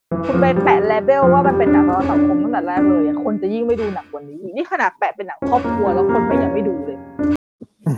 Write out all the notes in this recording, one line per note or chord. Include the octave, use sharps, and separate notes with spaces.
E3
F3
G3
F3
G3
D4
D4
C#4
D4
D4
C#4
A#3
G3
A#3
C#4
D4